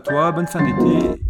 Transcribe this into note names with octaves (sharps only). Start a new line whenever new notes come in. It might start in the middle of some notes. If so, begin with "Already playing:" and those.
D5 G6 A6
G#5
G1 C#4 F#5 C6 A6
F3 F#3 A#3 B3 D#4 F4
C#4 E4 G#4 A#4 D#5